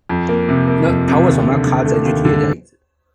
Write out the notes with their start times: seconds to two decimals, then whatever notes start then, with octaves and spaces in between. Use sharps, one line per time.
0.09 F2
0.29 A#3
0.49 C3
0.68 A#3
0.88 F2
1.08 C3
1.26 D#2
1.47 D3
1.66 D3
1.86 A3
2.05 D#2
2.25 D3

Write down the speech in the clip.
那他为什么要卡针去踢人家椅子？